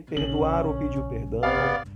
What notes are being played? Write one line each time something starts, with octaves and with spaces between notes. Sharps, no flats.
A#1 C#3 C#4 F#7
C3 B3 D5 F5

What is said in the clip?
perdoar ou pedir perdão,